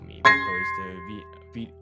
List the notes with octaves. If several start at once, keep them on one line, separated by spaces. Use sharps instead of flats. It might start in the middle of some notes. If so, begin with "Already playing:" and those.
C6 G#6 A#6 C7